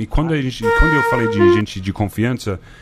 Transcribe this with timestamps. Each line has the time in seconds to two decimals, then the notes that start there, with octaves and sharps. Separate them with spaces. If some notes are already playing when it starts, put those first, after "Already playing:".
0.63 A#4
1.40 F4 F5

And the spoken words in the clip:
E quando, a gente, quando eu falei de gente de confiança,